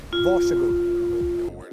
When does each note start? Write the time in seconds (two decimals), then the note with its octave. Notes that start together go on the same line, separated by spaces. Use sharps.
0.13 F4